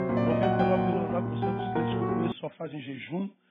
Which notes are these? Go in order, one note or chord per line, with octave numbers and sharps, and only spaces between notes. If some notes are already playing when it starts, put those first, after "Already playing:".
Already playing: C3 F#3 C5
A#2
D5
A#2 D#5
F#3 F#5
F#5
F#3 G5
A#2 F#5
G3
A#2
A#2
G3 G5
G3 F#5
A#2 A#4
F#3 A4
F#4
A#2 G4